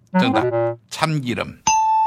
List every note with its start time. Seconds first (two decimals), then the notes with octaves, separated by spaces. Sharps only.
0.14 F#3
0.23 C4
0.32 A2
0.42 B2
0.51 A#2